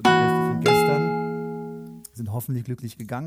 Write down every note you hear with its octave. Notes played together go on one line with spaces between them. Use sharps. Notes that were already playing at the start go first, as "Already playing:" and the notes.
E3 A#3 F#4 B5 F#6
G#4 F5 G#5